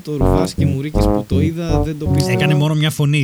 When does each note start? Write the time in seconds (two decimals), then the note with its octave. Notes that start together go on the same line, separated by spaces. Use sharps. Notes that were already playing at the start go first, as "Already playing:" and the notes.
0.20 F#1 F#2
0.58 F#2 C#3
0.95 F#1 G#2
1.32 F#2 C#3
1.69 F#1 D3
2.06 F#2 C#3 F#3